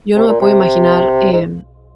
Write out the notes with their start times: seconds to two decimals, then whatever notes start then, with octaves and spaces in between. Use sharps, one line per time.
0.15 C3
0.28 A#2
0.40 C3
1.33 G#2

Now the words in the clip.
Yo no me puedo imaginar, em,